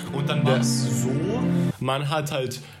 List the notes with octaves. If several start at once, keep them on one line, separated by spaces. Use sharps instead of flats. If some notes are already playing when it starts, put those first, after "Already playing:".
Already playing: D3 F3 D4
C3 A#3 D4
F2 C3 F3 D4